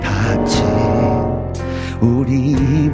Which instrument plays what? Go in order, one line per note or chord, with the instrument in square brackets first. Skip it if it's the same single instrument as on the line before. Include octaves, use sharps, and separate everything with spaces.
[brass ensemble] A#2 D3 D#3 F#3 G#3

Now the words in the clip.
닫힌 우리